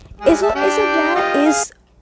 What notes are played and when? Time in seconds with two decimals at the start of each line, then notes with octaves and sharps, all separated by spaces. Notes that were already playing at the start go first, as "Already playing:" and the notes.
0.20 G3 G#3 G#4
0.42 E5 A5
0.56 D4 G4 G5
1.15 F4 G4 D#5
1.45 G#4 F5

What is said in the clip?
Eso, eso ya es